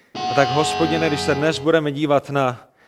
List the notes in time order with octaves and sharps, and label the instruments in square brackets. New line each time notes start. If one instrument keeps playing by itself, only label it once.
[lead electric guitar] G#4 F#5